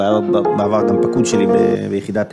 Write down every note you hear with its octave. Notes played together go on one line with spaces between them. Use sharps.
F4
F3
G#4
G#4
A#3
F3
F3
A#3
A#3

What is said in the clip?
היה בעבר גם פקוד שלי ביחידת